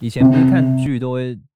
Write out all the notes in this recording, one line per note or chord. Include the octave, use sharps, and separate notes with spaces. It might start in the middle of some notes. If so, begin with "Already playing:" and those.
C3